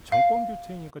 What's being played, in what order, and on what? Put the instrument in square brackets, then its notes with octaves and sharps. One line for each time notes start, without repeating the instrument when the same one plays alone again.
[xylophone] F5